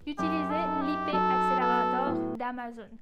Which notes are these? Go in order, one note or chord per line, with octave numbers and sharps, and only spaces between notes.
F#2 G4
A4
D#4
G4
F#3 A4
B3 A4
A2